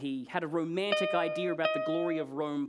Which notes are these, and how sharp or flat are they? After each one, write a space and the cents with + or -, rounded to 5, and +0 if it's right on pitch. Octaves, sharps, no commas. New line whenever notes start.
D#5 -25
D#5 +20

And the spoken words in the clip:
he had a romantic idea about the glory of Rome